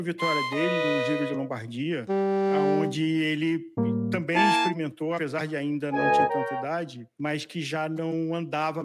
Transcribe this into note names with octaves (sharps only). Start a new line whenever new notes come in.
C6
B4 D#5
G3
A2 G3 A#3
A#3 E4 G#5 A5
D2 A4 B4 D#5 G#5
A#4 C#5 G5 A#5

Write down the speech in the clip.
vitória dele no Giro de Lombardia onde ele também experimentou, apesar de ainda não tinha tanta idade, mas que já não andava a